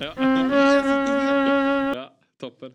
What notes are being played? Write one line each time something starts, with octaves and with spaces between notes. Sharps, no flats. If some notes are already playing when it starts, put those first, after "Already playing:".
C4
C#4
C#4